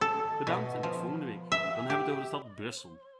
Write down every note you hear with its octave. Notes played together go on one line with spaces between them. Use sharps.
A4
B2
F3
E5
G4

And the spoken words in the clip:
Bedankt en tot volgende week. Dan hebben we het over de stad Brussel.